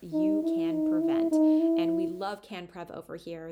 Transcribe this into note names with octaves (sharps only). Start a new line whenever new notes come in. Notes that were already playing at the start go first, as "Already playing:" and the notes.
D#4
E4
D#4
E4
D#4
E4